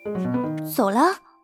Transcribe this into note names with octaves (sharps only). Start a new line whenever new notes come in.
G#3
F#3
B2
B3
D#3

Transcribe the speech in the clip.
“走了？